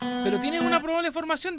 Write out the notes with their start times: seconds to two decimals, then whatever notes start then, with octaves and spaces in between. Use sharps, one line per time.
0.02 B3
0.61 B3